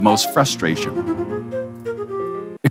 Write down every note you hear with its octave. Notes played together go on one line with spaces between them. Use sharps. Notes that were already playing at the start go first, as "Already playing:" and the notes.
Already playing: F3 G3 E4
C#4 G5
G#3 F5
F3
A#2
G#2
G2 G#4
F2 G4
F4
G2
E4
G#2 F4
A#2 G#4
C5
A#4
G#4
G4
F3
G#3